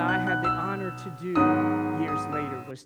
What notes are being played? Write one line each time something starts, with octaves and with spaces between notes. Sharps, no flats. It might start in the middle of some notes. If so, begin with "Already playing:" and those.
Already playing: B2 F#3 B3 D#4
F#6
F#6
E6
G#2 D#3 F#3 B3 D#4 D#6
D#6
E6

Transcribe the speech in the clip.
I had the honor to do years later was